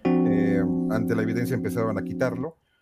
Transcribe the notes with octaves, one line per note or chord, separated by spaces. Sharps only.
F3 C4 D4 F#4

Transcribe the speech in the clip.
eh, ante la evidencia empezaron a quitarlo,